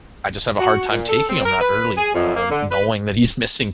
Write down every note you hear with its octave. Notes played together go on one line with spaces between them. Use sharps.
F#4
A#2
A4
C4
A#4
B4
G#4
F2
A#3
D3
B4